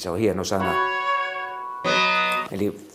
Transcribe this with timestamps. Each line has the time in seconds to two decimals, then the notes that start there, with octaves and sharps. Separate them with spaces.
0.60 F#4 C#5 F#5 B5
1.85 F#3 B3 D#5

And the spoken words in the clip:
Se on hieno sana. Eli